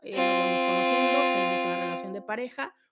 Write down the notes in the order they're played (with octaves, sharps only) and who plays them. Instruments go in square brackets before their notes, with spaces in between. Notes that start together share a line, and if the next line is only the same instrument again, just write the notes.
[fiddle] C4 F4